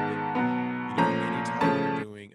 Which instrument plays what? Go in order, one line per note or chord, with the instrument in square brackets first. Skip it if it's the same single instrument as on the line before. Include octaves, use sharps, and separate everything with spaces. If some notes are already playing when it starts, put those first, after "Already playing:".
Already playing: [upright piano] G#2 D#3 G#3 B3 A5
B2 F#3 B3
A#2 F3 A3 C#4 A#5
C#3 F3 A3 C#4 A5